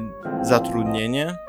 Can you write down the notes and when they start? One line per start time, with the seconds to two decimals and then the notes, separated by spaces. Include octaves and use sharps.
0.24 A2 E3 F3 G#3 C4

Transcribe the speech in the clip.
zatrudnienie